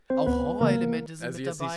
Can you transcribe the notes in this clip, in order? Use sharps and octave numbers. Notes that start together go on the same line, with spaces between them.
C4 C5
D2 B3 B4
C#3 E3 G#3 A#3 B3 A#4